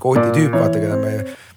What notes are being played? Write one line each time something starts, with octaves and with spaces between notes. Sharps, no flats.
A#2 D5
E3 C#5
C4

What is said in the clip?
kooti tüüp, vaata, keda me